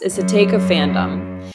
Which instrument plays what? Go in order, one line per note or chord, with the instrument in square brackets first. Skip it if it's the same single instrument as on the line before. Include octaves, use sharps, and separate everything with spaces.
[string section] F#2